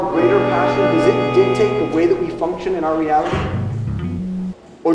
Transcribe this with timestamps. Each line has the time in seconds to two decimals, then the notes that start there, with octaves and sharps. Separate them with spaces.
0.14 B2 D4 G#4
3.32 C#2 F#2
3.52 G2 B2 F3 A3
3.70 A2 C#3
3.86 C#2 G#2 F3
4.01 F#2 F3 F#3 B3
4.19 F#3